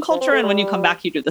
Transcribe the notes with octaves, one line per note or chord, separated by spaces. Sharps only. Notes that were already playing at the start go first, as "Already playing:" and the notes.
F3
C4
A3
G3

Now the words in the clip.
culture. And when you come back, you do the